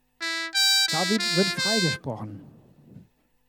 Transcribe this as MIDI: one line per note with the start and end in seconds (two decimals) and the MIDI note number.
0.21 0.47 64
0.54 0.86 79
0.88 1.14 64
1.19 1.52 65
1.57 1.93 72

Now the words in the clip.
David wird freigesprochen.